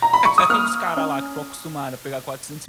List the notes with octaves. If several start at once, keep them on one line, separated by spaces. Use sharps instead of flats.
A#5
B5
C#6
D#6
A#3 F6
C#4